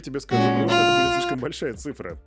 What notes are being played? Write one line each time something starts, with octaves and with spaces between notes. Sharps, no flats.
A#2 G#3 C#4 F#4
F4